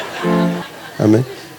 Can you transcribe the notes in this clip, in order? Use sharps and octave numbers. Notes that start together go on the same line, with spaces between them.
F3 A3 C#4 F4 A4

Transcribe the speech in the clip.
Amén.